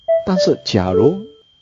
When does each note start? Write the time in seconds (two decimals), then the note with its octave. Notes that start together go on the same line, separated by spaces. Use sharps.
0.08 E5
0.36 D5
0.93 A4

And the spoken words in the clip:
但是，假如